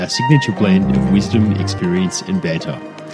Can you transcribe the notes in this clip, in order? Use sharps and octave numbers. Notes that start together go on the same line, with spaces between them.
A#5
F#3
C2
G2